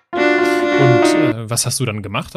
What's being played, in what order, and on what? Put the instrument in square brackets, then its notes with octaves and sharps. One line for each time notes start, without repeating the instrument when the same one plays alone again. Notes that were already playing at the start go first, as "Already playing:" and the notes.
[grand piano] F4
[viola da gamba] D4 [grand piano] F#4
[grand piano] F4
[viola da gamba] D4 [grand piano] F4
[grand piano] F#4
F4
D#4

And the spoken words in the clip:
Und äh, was hast du dann gemacht?